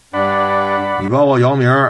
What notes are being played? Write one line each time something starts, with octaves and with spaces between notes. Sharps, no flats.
G2 D4 D5 F#5 B5